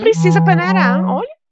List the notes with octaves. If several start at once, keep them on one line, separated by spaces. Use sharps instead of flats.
E3
E3
F#3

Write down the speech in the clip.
precisa peneirar. Olha,